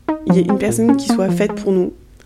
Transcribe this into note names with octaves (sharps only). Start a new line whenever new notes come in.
D#4
F3
C4
A#2
C#4
A#3
F3
G#3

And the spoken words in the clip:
y ait une personne qui soit faite pour nous.